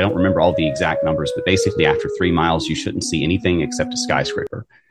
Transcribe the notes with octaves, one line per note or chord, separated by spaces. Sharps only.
B4
C#5
D#5
C#5
D#5
D#5
C#5
B4
A#4
G#4
A#4
G#4
G4
G4
E4
D#4
C#4
C#4
B3
B3
A#3
B3
G#4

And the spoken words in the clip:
don't remember all the exact numbers, but basically, after three miles, you shouldn't see anything except a skyscraper.